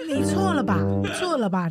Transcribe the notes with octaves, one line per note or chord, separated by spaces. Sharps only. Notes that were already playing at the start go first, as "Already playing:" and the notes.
G2 D#3 G3 D4
G2